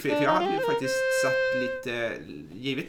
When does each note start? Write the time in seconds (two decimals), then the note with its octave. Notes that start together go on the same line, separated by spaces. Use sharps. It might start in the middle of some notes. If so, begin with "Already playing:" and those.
0.09 D4
0.27 D#4
0.40 F4
0.46 G4
0.58 C5
0.64 A#4
0.81 C5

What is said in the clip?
för, för jag hade ju faktiskt satt lite, givet